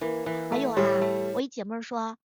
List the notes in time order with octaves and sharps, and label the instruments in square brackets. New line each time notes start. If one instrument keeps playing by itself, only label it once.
[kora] E3 [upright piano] A#3
[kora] E3
A3
[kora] A2 [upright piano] G3
[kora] A3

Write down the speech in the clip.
还有啊，我一姐妹说，